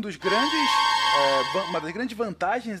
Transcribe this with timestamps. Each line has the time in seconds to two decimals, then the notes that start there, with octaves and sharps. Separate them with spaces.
0.24 A5 A#5 C6 C#6 G6 G#6